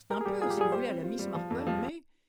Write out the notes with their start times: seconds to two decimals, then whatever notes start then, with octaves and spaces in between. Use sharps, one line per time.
0.11 G4 A#4
0.21 G#4
0.26 G3 G4
0.41 F4 G#4
0.51 G4
0.57 G3 G#4
0.72 G4 C5
0.89 C4
1.04 F4
1.19 G3
1.35 F3
1.50 F2
1.67 F3 G4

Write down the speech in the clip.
C'est un peu, si vous voulez, à la Miss Marple, mais